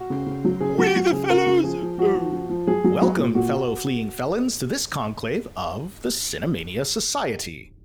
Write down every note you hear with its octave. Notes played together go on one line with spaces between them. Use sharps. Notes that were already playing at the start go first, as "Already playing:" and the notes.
Already playing: F#4
C#3
C#3
F#3
C#3 G#4
F#3 F#4
F#3 F#4
C#3 G#4
C#3 A#4
C#3
F3 G#4
F3
F3 F#4
F3
F3
F3
F#3 G#4
F#3
F#3
A#2
A#2 F#4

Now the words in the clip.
We the fellows. Oh. Welcome, fellow fleeing felons, to this conclave of the Cinemania Society.